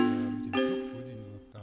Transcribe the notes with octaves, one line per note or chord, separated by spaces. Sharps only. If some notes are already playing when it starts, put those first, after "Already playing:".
Already playing: B3 D4 F4 A4
C4 G4 C5